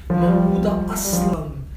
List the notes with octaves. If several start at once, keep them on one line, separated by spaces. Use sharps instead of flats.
F3
G3
G3
F3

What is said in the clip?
موجودة أصلا